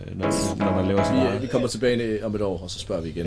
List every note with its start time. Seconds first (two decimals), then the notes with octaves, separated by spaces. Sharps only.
0.23 G#2 E3 G#3 C#4 E4
0.60 G#2 E3 G#3 C#4 E4
0.97 G#2 E3 G#3 C#4 E4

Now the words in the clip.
når, hvis, når man laver sit Vi, eget. vi kommer tilbage i- om et år, og så spørger vi igen.